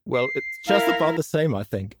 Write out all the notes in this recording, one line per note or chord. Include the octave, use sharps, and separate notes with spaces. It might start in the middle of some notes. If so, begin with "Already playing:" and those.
C7
E4 A#4 F5